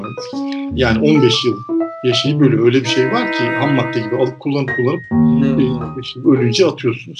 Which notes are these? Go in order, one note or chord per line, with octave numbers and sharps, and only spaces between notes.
D#6
B4
C#4
D#2
A3
A4
D6
E4
E5
E5
D3
D#4 E4 B4
A#6
D#2
D#6
G#4